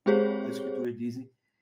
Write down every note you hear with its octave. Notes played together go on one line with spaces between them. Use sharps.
G#3 C4 G4 G#4 C5 C#5